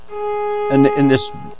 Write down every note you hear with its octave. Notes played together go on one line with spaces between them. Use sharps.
G#4